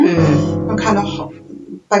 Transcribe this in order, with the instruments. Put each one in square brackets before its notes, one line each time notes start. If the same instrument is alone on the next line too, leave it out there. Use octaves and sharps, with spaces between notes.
[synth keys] G1 G#2 C#3 E3 F3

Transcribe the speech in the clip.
Mhm. Man kann auch bei